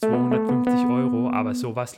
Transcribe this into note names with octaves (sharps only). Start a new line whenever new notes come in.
A3
B3
A3
B3
B3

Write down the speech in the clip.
250 Euro, aber sowas